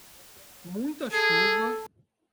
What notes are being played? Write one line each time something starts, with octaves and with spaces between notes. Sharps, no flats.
G#4 A4